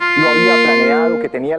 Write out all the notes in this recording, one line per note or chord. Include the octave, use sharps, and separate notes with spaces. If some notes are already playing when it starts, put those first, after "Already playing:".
Already playing: F4
A#3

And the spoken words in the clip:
lo había planeado, que tenía